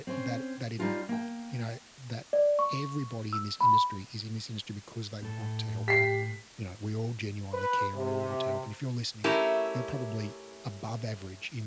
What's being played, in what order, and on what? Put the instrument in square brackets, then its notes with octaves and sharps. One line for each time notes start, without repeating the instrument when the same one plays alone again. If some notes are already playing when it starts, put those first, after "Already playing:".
[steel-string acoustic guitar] C4 C#4 C5
G3 C#4 D#4 F4 G4
A#3 G5
[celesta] D5
C#6
E6
B5
[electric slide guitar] A2 A4
[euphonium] G4 [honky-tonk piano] B6 C7
[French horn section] B4
C3
[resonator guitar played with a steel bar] A3 C#4 E4 G4 A#4